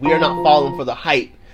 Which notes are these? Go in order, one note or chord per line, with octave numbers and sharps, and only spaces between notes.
F3 A#5
F3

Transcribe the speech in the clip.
we are not falling for the hype